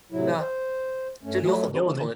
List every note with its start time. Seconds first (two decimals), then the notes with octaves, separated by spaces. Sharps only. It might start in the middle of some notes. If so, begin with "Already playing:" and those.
0.12 A2 C3 F#3 E4
0.40 C5
1.23 G2 A3 C#4
1.44 F#3 A3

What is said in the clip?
那这里有很多不同的。